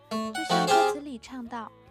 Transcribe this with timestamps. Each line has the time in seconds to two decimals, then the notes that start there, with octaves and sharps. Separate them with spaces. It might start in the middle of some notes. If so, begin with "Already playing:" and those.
0.11 A3
0.35 F#5
0.50 F3 A3 C4 F#4
0.67 C4 F4 G4 G#4 C5